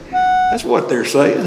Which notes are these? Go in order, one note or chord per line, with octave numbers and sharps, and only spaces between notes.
F#5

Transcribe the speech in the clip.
That's what they're saying.